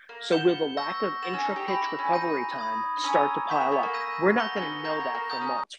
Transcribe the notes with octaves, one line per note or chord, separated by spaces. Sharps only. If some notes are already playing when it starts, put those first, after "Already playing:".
A#3
B3 G6 C#7 E7 G7
C#6 E6 G6 A#6
B3 E6 A#6 E7
C#4
D#4
G4
G4 B5 G6 A#6
E4
C#4
D#4 G6 A#6 D#7
B5 D#6 G#6
D#4
C#4 A#5 C#6 E6 G#6 D#7
B3 G#5 C#6 G6 B6 E7
A#3
B3
A#3
E6 G6 A#6 D#7
B3 G6 A#6 C#7 G7
C#4
B3
A#3 A#5 C#6 G6 A#6
B3
A#3
B3 A#5 D#6 G6
C#4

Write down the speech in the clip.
So will the lack of intra pitch recovery time start to pile up? We're not going to know that for months.